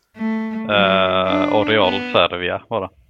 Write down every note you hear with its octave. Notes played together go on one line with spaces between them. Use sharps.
A3
F#3
D4
B3